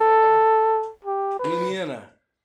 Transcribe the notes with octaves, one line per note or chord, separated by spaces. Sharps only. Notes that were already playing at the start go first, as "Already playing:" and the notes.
Already playing: A4
G4
B4